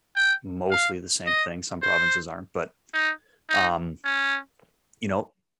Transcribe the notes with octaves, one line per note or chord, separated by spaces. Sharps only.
G5
F5
D#5
C5
D#4
D#4
C#4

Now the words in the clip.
mostly the same thing. Some provinces aren't, but, um, you know,